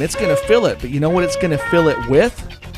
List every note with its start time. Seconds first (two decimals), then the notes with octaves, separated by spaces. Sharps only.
0.13 C#5
1.10 C#5
1.58 A#4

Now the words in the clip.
It's going to fill it, but you know what it's going to fill it with?